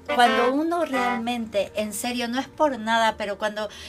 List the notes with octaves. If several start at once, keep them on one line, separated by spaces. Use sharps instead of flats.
B3 D4
A3 C4
G3 B3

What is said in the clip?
cuando uno realmente, en serio, no es por nada, pero cuando